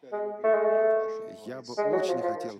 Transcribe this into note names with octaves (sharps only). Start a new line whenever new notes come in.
G#3
A3
G#3
A3
G#3
F#3
F3
F3